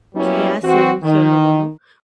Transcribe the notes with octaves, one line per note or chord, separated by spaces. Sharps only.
F#3 G3 A#3 B3 C#4 E4
E3 C4 F#4
D#3